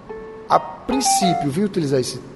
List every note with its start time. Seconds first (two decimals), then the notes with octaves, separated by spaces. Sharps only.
0.09 A4
0.50 D#5 A#5
0.90 G#4 B4 G#5 A5
1.05 G5
1.21 A4 D5 F5 F#5